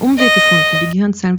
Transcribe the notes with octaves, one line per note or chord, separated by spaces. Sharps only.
D#5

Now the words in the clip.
Umweg gefunden, die Gehirnzellen